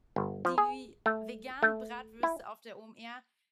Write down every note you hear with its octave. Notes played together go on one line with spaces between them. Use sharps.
G1
F3
G#4
A3
A3
E4